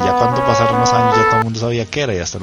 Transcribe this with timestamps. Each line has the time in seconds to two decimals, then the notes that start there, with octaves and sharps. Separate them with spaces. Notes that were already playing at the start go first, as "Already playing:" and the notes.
Already playing: B3
0.32 C#4
0.72 B3
1.12 A4